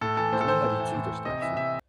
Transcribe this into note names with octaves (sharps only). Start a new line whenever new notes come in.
A2 A4
E3 A4
A2 C5
A4
E3 C5
A2
E3
A2
E3
C3 D#5
E3 E5
C3 E5